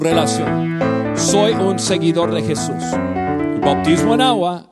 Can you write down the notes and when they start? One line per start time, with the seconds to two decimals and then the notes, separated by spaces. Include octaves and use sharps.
0.11 A2 B3
0.46 E3
0.81 A2 C4
1.05 D4
1.17 E3
1.28 C4
1.52 A2 B3
1.87 E3 G3
2.22 A2 A3
2.57 E3 B3
2.82 B3
2.92 F#2 C4
3.16 F#4
3.27 D3
3.39 E4
3.62 F#2 F#4
3.77 F#4
3.86 E4
3.97 D3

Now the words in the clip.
relación. Soy un seguidor de Jesús. El bautismo en agua